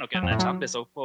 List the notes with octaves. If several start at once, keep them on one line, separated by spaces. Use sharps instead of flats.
F#3
F2
A2
F#3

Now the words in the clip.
noen kjendiser oppe